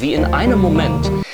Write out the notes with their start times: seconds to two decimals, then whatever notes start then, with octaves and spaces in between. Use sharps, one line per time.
0.17 D2 F3
0.36 D2
0.47 G3
0.57 C3
0.75 D#3 A#3
0.95 D2
1.05 G3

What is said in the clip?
Wie in einem Moment